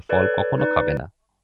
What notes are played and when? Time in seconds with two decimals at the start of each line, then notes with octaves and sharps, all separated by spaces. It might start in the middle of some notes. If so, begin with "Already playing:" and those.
0.09 A4 B4 C#5 D5
0.58 D#4 B4 D5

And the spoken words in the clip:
ফল কখনো খাবে না।